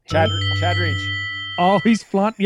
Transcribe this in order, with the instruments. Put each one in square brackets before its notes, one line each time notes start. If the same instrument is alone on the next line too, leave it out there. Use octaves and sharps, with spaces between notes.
[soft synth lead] G2 [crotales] E6
[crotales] G7
B6
G7
B6
G7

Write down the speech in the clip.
Chad, Hey? Chad Reach. Oh, he's flaunting.